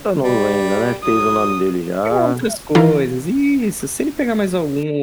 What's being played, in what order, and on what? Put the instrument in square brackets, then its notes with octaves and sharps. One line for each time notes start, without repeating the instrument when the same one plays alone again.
[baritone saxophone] G3
[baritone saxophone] F#3 [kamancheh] D#6
[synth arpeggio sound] E3 E4 F4 F5 A#5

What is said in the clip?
tá novo ainda, né? Fez o nome dele Tem já. outras coisas. Isso. Se ele pegar mais algum